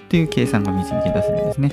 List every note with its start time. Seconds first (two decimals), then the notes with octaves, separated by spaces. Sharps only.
0.16 G#4
0.42 C#4
0.66 G#5
0.91 D#5
1.14 G#4